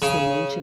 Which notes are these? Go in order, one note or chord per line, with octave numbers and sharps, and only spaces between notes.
C#3